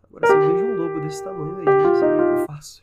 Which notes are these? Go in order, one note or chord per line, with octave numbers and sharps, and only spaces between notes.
A#4
G4
G4
F4
D#4
F4